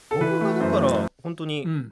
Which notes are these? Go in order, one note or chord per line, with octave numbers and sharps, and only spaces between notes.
A4
E3 B4
A3
F#2 C5
A3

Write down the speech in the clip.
僕がだから本当にうん。